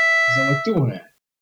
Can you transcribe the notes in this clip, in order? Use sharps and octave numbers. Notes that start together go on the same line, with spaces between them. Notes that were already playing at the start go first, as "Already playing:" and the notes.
Already playing: E5